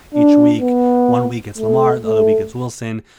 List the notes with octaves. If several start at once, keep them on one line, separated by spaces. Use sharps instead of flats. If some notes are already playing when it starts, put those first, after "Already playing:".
D4
B3
A3
A3